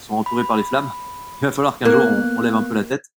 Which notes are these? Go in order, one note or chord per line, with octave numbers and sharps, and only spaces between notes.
B5
A#3 B3 F#6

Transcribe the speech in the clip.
sont entourés par les flammes. Il va falloir qu'un jour, on, lève un peu la tête.